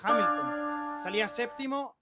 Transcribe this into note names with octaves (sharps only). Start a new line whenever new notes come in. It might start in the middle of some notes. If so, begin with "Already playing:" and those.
D4 D5 F5 G#5